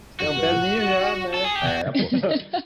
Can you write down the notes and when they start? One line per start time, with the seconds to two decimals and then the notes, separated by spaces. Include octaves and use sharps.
0.20 F#4
1.34 A4
1.44 G#4
1.56 G4
1.66 F#4